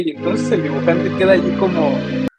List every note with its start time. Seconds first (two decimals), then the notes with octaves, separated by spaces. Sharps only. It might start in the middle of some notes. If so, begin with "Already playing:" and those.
0.12 G#2 D#3 B3 G#4 C5
0.61 B4 D5
1.10 F2 D3 G#3 C4
1.58 C5 D#5